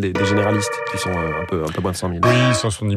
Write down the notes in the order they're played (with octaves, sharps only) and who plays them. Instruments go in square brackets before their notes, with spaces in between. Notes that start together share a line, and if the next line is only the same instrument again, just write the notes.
[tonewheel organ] A#4 D5 [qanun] B4
[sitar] C#4 E4 D#5 [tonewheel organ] G5 G#5 [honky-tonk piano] C#6